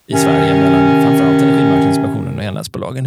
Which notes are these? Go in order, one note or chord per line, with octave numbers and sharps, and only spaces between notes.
C3 D#3 C#4